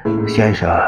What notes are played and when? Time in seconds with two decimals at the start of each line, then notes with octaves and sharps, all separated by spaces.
0.05 A2
0.18 G#2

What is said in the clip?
先生，